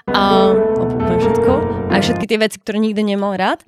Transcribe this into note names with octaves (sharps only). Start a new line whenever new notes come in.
C#2 B3 B4
C#2 A3 A4
C#2 A3 A4
B2
F#1 A3 A4
A4
F#2 A#3 A#4
F#1 A#3 A#4
F#3
G#2 F3 F4